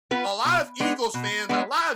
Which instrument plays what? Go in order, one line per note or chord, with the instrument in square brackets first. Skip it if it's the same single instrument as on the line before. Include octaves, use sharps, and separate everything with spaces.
[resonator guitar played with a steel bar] B3 F4 B4
B2
G#3 B3 D4
B2
G#3 B3 D4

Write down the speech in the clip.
a lot of Eagles fans and a lot